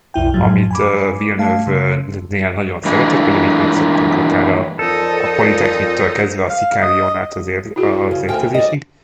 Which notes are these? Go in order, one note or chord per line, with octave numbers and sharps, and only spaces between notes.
B1 F2 E4 G5
F#2 A2 F3 F#3
G#5 B5 D6
A3 F5 A5
C#3
G2 A#2 E3 G#3 A3
F2 A#2 D#4 A4
F5
D#5
E4 F#4 G#4
C#3
D2 A#4 C5 G5 G#5
D5 D#5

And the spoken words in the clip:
amit uh, Villeneuve-nél nagyon szeretek, vagy amit megszoktunk akár a, a Politechniktől kezdve a Szikárión át az, ér, az érkezésig,